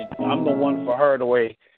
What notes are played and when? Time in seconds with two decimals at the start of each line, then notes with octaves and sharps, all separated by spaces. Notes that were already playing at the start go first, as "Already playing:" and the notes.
Already playing: E5
0.19 B2 G#3 C4 D#4
0.48 C#3 F3 A3 C#4 E5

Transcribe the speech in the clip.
I'm the one for her the way